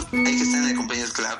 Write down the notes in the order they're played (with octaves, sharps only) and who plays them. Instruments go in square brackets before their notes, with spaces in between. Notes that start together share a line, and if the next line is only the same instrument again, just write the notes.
[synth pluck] B3 C#7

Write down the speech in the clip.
Cumpleaños Clau.